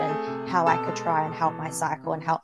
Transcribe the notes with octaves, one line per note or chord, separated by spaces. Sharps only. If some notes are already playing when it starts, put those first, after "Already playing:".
Already playing: C4 G#4 G#5
A3
C3
C3
B2 A4 A5
G#3
G#3
B2
E3
C3
C3
E3